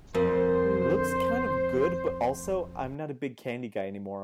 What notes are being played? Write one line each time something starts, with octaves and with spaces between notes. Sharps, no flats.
F2 A#4 C5